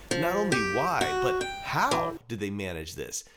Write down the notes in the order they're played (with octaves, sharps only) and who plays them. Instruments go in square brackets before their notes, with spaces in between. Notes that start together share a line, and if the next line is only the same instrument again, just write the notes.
[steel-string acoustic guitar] F3
G4
F#4
G5
E3